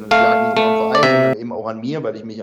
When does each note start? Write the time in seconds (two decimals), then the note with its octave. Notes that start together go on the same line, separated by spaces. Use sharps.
0.11 A3 F5
0.57 A3
0.95 D5
1.03 C3 E5